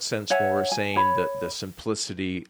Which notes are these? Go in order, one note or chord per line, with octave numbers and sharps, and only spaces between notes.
C#5 E5 F#5 G#5
G#5
C#5 B5